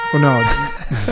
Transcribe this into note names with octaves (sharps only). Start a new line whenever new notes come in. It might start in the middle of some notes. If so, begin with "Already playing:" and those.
Already playing: A#4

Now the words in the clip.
Well, no,